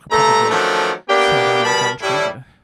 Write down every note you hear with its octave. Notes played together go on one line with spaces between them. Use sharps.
G2 A3 A#5
D#3 F3 F#3 A3 C#4 D4
A#3 B3 D4 G4
B2 G3 A#4 A5 B5
A2 G3 E4